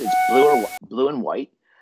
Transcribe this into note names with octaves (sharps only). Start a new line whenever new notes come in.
F#5